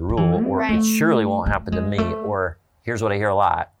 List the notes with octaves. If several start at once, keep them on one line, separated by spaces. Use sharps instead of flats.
F#3
E3
C4
A3
A3
G#3
A3